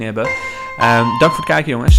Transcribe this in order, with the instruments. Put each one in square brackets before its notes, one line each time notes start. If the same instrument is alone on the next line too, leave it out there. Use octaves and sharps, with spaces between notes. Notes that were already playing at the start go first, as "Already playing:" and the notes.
[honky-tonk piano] C5 C7
A5 A#5 C6
C6